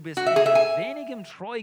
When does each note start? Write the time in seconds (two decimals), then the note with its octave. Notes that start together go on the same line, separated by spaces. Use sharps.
0.17 F#4
0.26 E5
0.36 G#4
0.46 E5
0.55 G#5